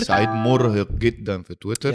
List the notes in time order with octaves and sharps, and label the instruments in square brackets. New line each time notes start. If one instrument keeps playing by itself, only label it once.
[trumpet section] E4 [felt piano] G5 [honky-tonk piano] D6 G#6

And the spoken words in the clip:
صعيد مرهق جدا في تويتر.